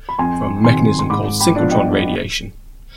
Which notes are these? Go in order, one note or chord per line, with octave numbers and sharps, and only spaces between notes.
B5
F2 G#5 C6
C3 D#3 G#5 C6
C6
G#2 B5 D6
G5 B5
F3 B3 D4
D#5 G5